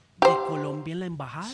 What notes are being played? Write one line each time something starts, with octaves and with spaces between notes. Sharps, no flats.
G4 C5